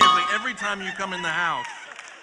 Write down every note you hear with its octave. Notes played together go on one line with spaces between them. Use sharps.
C#6 D#6 F#7